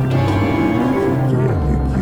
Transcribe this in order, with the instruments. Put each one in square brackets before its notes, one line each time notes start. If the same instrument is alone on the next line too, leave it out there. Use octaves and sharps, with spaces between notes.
[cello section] C#4 F4 [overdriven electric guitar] D4 [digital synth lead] E4 [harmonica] G#4 C#5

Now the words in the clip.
que tu, que,